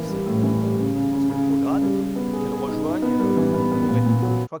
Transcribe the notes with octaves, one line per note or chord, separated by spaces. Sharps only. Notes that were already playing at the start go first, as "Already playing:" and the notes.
Already playing: E3 A#3
G3
A2
E3
G3
C#3
C#3
C#3
C#3
C#3
C#3
G3
G3
B3
G#4
G#4
D#4
D#4
B3
G3
E3
B3
B3
A#2
A#2
F#3